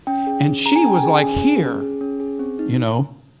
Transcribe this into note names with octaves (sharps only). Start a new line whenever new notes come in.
C#4 G5
G#4
C#4
G#4 A#5
G#5
C#4 G5
G#5
G#4
C#4
G#4
C#4
G#4
C#4
G#4
C4
D#4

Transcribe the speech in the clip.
And she was like, Here, you know,